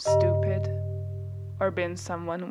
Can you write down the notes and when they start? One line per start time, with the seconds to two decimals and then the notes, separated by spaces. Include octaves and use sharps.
0.05 G2 C#3 G4 D#5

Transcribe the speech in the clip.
stupid or been someone